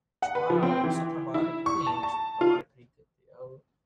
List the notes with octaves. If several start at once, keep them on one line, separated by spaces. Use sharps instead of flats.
F#5
B4
F3
C4
E3
E4
C#6
A5
A5
F4